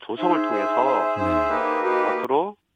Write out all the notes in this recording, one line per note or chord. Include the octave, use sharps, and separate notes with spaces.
D#4 G#4 C5 E5
G#4 C5 E5
G#4 C5 E5
D#4 G#4 C5 E5
A#3 D#4 G4 B4
A#3 D#4 F#4 G4 B4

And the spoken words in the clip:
조성을 통해서 네. 앞으로